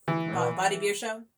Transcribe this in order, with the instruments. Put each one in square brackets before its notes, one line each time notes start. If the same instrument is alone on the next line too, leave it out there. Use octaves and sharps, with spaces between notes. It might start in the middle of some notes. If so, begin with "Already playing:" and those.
[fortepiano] E3